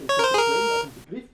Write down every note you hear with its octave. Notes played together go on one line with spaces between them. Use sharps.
C#5
A#4
C5
G#4
A#4